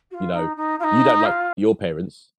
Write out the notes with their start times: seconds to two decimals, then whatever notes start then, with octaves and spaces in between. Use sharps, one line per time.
0.10 F#4
0.14 F4
0.34 D#4
0.56 D#4
0.79 F4
0.83 D#4
1.25 F4